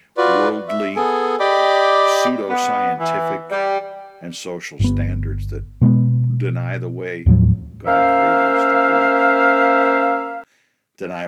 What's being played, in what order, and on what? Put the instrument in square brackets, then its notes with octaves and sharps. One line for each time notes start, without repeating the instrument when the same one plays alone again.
[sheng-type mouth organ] F4 F#4 B4 D5
E5
B3 G#4 A4 G#5
G4 D5 D#5 G5 B5 D6
[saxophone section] B3
E3
G3
[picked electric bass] G1 B3
B2 G#3 A#3 B3
D#2 A2 F3 F#3
[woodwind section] A#3 C#4 C5 E5 F5